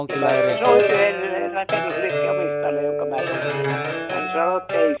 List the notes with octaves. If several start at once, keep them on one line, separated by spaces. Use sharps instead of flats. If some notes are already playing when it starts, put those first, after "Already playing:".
F#3
G3
A3
G#3
G3
F#3
F3
E3
D#3
D3
F3
E3
D#3
D3
C#3
C#3
D3
D#3
E3
F#3
G3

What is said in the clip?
on kyllä eri. Soitin edelleen rakennusliikkeen omistajalle, jonka mä tunnen, niin hän sanoi, että ei